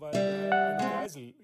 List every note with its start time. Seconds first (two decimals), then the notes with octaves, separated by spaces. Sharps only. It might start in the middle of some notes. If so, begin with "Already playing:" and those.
0.13 G3 E5
0.52 F#5
0.79 G#3 C4